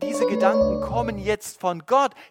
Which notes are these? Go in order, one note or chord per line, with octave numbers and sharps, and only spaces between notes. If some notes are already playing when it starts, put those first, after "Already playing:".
D4 C#5
C#5
B4
A3
C#5
C#5
C#2 D5
B2